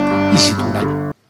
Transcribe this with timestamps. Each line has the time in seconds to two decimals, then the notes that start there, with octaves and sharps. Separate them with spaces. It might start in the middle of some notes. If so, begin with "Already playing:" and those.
Already playing: G1 D4
0.11 G2
0.35 G2
0.58 G1
0.82 D3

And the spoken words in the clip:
一起读来，